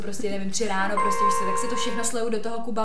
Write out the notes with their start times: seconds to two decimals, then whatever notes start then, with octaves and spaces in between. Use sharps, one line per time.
0.79 D4 E4 C#5
0.97 A#4 C5 C#5 C6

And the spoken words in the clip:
prostě, nevím, tři ráno, prostě víš co, tak si to všechno sleju do toho Kuba